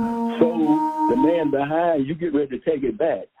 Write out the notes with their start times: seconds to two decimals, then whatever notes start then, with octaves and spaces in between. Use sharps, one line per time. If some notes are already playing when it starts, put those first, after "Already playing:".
Already playing: A#3
0.64 D#4